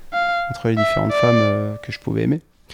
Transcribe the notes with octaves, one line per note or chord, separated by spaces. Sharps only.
F5
E5
D5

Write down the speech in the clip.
entre les différentes femmes euh, que je pouvais aimer.